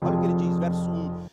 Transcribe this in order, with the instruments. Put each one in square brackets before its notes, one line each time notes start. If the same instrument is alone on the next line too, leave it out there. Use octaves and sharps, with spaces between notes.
[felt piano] F1 F2 F4 G#4 G5